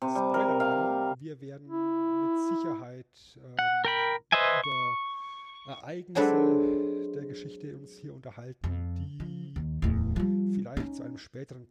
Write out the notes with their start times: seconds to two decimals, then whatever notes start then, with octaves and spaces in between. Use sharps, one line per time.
0.02 C3
0.15 G3
0.34 A#4
0.60 F5
1.68 E4
3.59 F#5
3.85 A#4 G5 B5
4.32 B4 C5 D#5 E5 G#5
4.64 C#6
6.15 F#3 G#3 C4 D4 A4 B4
8.64 F2
9.20 F3
9.56 D#2
9.82 D1 E2
10.16 F3 G3
10.77 C#4 D#4